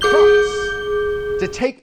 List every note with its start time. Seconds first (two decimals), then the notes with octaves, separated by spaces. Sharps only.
0.01 G#4 D6 G6 G7